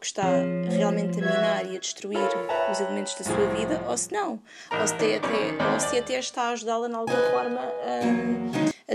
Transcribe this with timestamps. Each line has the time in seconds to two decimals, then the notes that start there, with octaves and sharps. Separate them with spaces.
0.23 F3 C4 G#4 C#5
0.67 A3 C5 C#5
1.21 F#4 B4 E5 G#6
2.14 F4 A4 A#4 C#5 F5 B5
2.49 B4 C#5 E5 G5 A5 A#5
3.25 C2 A2 F3 G#4
4.71 A1 D#4 A#4 A#5
4.99 D#3 B3 D4
5.23 B1 F#3 G3 C#4 C#6 D6
5.42 D#3
5.59 D#2 G3 G#3 C4 G5
5.83 D5
7.07 B4 C5 D#5 G#5
8.01 E2 F#3 A#3
8.53 D3 D#3 F#3 G#3 D#4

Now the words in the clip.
que está realmente a minar e a destruir os elementos da sua vida ou se não, ou se, até, ou se até está a ajudá-la de alguma forma um, a